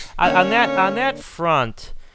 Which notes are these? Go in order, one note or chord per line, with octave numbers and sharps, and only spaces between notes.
D3 A#3 C#4 D4 C#5